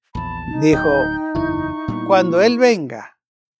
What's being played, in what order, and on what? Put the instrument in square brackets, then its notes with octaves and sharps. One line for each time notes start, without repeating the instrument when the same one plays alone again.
[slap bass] A#1 E2 [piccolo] A5 [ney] B5
[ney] D#4
[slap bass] D1 F#3 [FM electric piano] D#5 G5 [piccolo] G6
[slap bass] F#1 E2 G2 [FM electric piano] E4 [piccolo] C#6
[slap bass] A#2 G3 B3